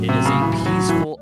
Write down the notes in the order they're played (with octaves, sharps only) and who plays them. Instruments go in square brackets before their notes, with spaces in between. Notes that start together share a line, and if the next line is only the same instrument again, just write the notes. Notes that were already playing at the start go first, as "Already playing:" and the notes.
Already playing: [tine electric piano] A2 F#3 A3 C#4 F#4
[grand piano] C3
C#3
E3
F#3
E3